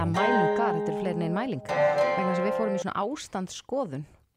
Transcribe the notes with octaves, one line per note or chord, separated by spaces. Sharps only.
G#3 G5 A#5
D3 F3 C4
F3 C4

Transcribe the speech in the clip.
Eða mælingar, þetta eru fleirin einn mæling. Vegna þess að við fórum í svona ástandsskoðun